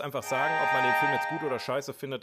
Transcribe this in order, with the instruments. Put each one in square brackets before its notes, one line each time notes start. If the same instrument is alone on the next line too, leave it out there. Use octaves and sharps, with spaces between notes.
[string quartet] G#4 D#5 F5 G5 A5 A#5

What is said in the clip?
einfach sagen, ob man den Film jetzt gut oder scheiße findet,